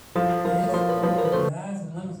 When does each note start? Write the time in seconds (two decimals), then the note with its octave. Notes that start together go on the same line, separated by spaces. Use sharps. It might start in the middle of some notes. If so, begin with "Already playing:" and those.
0.16 F3 A4
0.45 F3 A#4
0.69 C#5
0.74 F3 C5
0.89 B4
1.03 F3 B4
1.18 A#4
1.25 B4
1.32 A3 C5